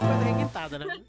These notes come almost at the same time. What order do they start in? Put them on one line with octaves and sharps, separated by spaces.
A2 F3 E2